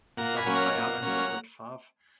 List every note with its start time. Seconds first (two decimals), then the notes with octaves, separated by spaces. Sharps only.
0.17 A#2 F#5 A#5
0.37 G#5 B5
0.46 F#3 A#3 C#4
0.55 F#5 A#5
0.75 A#2
1.02 F#3 A#3 C#4